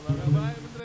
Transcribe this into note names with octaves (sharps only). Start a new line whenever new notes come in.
C#3
D3